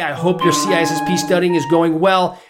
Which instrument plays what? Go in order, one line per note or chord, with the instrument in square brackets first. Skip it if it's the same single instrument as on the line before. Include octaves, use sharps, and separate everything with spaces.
[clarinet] E3
[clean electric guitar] D#3 D4 C6
[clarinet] G#5
A#5